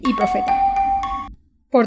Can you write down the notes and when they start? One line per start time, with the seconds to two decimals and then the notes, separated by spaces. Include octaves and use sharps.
0.05 C#6
0.21 F#5
0.48 G5
0.76 G5
1.03 C#6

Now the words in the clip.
y profeta. Por